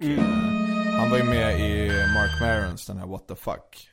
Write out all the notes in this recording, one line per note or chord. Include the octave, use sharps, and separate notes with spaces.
F#3 G#3 A3 D#5
D#2
G6